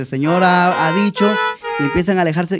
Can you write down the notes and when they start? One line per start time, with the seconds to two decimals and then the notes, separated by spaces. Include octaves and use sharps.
0.24 C4 D#4 F#4 A#4 C5
0.70 A#4 C5
1.17 A4 B4
1.64 G#4 A#4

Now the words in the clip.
el Señor ha, ha dicho y empiezan a alejarse.